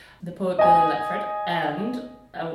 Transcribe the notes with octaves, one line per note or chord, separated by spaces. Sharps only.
D#5 G#5